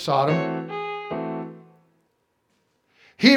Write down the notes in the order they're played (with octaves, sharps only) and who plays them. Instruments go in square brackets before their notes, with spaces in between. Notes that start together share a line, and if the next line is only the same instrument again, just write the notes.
[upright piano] E3 A3 C4 F#4 [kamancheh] C#5
[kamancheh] G#4
[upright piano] E3 A3 C4 F#4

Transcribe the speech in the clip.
Sodom. He